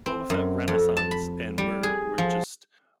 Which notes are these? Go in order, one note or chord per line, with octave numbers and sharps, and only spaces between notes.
C4
F#2
F2
A5
B5
G3
G#4
F3